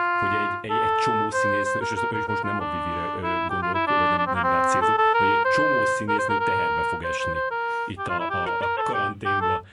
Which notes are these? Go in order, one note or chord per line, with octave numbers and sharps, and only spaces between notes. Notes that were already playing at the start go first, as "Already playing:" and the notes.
Already playing: F4
A4
C5
C5
A#4
A#4
A#4
A#4
F4
D4
E4
G4
F4
E4
D4
D4
C4
A#3
C4
A4
A4
A#4
C5
A#4
C5
A#4
A#4
C5
C5
C5
A#4
G4
F4
E4
G4
A#4
A#4
A4
G4
G4
A4